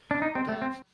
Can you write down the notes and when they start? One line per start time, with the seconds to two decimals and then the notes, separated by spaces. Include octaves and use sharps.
0.11 D4
0.22 D#4
0.35 C4
0.49 A3
0.62 C4